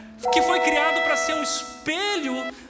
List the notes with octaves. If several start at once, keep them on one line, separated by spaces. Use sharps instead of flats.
B4 E5 F#5 A#5
E5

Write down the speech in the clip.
que foi criado para ser um espelho